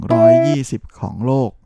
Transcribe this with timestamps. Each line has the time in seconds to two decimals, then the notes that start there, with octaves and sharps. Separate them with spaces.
0.10 E4